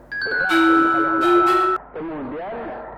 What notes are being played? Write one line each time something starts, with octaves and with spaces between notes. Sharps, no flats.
G#6
G6
F#6
F6
E4 E6
F4 E6
F#4